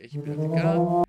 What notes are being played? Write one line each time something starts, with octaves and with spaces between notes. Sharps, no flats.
D3
D3
D#3
E3
E3
F3
F3